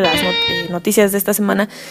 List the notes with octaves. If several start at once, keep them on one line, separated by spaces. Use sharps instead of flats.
B4
D4
A#4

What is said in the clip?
las eh, noticias de esta semana,